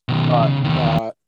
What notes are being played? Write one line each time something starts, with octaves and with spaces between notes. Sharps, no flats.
B2 D#3
C#3
E2 D#3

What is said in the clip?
Uh,